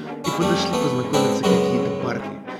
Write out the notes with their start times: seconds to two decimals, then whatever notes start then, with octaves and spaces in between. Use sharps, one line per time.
0.24 C#4 E4
0.41 F2 G3 A3
0.73 E3 A3 B3
1.13 G#3 B3 C4 D4 E4
1.43 C#2 F#2 F#3 G#3 B3